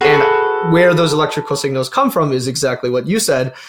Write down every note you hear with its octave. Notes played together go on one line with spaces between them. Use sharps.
F#4 G#4 A4 B4